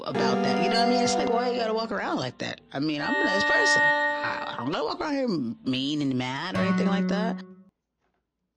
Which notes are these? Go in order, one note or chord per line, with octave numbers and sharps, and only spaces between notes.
G3 A#3 B3 G#4 F5
D4 A#6
F#3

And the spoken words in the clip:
about that. You know what I mean? It's like, why you gotta walk around like that? I mean, I'm a nice person. I, I don't gotta walk around here mean and mad or anything like that.